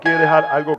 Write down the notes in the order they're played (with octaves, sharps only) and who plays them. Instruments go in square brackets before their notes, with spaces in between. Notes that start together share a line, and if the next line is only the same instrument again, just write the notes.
[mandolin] G#5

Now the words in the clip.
quiere dejar algo